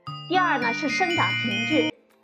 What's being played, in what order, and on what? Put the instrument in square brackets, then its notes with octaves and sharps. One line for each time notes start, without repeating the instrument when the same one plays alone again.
[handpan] D3 [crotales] D#6
[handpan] D4 [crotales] F#6
[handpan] G3 [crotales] A#6 D7
[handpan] A#3 [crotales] C7 D#7
[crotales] D7 F#7
[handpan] A#2
[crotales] D7 F#7
[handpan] A#3
[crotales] D#7 G7
[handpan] D#4 [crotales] D7 F#7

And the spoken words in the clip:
第二呢是生长停滞。